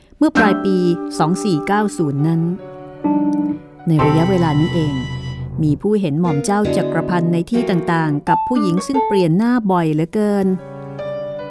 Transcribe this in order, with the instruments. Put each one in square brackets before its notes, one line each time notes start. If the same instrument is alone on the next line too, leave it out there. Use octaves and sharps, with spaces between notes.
[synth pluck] F#3 A3 C4 [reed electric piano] D4 [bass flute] G4 [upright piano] E6 G6
[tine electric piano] F3 G3 D4 D#4
[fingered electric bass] E1 C3 F#3 [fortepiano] C4 A4 C6 [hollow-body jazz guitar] G4 [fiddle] B5
[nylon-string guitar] B3 A#4 F5
D3 G#3 B3 E4 F#4 G#4
E3 F3 A#3 F#4 G4 A4
[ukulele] A5
D4
C#5
A4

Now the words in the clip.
เมื่อปลายปี 2490 นั้น ในระยะเวลานี้เองมีผู้เห็นหม่อมเจ้าจักรพันธ์ในที่ต่างๆ กับผู้หญิงซึ่งเปลี่ยนหน้าบ่อยเหลือเกิน